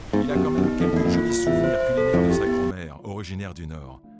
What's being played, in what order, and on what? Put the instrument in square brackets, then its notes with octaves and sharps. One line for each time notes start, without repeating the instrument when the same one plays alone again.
[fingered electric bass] G#2 [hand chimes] B3
[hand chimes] G4
[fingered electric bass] F#2
[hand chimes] B3
[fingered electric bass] F#2
[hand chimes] D#4
[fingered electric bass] F2 [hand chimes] A4
[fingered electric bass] E2 [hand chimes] A#3
[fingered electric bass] F2
[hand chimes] F4
F4
[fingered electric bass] E2 [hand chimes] E5
[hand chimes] C5
C5
A4
[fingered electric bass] F2 [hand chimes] E4
[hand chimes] G4
B3